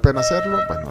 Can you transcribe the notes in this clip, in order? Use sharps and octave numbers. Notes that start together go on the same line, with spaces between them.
D#5 E6